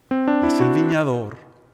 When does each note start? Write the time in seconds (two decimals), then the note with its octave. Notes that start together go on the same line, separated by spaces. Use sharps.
0.11 C4
0.28 D4
0.43 E4
0.60 F#4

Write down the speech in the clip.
Y es el viñador